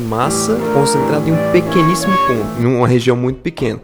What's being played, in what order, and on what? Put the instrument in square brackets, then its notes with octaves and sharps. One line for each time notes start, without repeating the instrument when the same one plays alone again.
[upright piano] A2 E3 G3 [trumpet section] G4
[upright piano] F3 A3 D4 [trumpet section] A#4
[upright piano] A2 E3 G3 D4
[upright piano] A2 E3 G3 [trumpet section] D5
[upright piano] E3 A#3 C#4 E4 [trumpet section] C#5
[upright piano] A#2 G3 A#3 D4 [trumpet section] C#5
[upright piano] E3 A3 E4